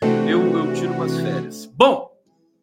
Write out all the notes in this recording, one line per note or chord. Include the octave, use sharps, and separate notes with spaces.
C3 E3 A3 C4 D4 F#4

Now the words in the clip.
eu, eu tiro umas férias. Bom,